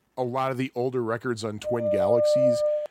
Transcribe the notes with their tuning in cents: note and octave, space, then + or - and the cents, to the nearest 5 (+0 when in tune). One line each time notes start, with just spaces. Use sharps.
D5 +35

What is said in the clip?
a lot of the older records on Twin Galaxies